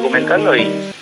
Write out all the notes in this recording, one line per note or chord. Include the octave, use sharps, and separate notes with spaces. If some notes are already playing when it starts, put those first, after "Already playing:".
Already playing: A#3
D#3
D#3
G3